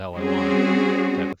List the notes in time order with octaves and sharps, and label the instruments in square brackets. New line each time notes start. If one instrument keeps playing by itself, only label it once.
[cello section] G3 C4 C#4 F#4 G#4